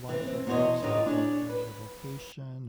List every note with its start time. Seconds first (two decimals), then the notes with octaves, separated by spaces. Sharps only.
0.09 E3 C4
0.27 C4
0.47 E2 B2 F#4 C5 C#5 D#5
0.82 D2 A2 D#4 F4 G4 D#5
1.06 D4 G#4 C#5
1.49 B4